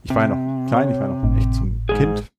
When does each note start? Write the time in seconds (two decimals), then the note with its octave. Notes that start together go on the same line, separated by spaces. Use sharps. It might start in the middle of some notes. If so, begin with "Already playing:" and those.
0.10 C3
0.74 C#5
1.23 G#1 A2
1.89 G#2 F3 G#4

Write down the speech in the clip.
Ich war ja noch klein, ich war noch echt zum Kind,